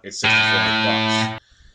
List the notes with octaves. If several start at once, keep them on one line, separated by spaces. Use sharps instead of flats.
A2